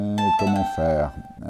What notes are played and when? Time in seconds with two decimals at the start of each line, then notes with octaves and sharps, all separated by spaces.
0.18 A5
0.39 E5
0.47 F#5
0.56 G5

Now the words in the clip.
comment faire?